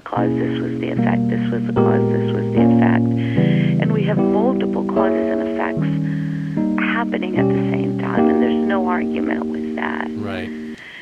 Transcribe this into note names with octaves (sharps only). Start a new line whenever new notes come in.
B2 A#3 C#4 E4 G#4
B2 G3 A#3
A#2 G#3 B3 G4 A#4
A#2 A#3 C#4
C#3 E3 G3 B3
G3 B3 E4 G4
A#3 E4 G#4 C#5 E5
D#3 G3 C#4
G3 A#3 D#4
B2 G3 C#4 G4
A#3 D#4 G4